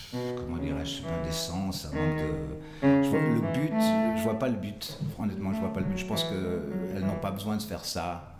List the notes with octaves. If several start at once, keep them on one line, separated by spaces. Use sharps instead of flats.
B2
C#3
E3
D#3
C#3
D#3
E3
A3
A3
F#3
E3
G#3
F#3
E3